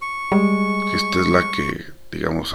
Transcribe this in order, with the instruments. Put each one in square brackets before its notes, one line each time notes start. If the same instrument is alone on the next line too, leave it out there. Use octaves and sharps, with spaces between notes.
[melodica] C#6
[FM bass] G3 [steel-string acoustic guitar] G#3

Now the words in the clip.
que esta es la que, digamos,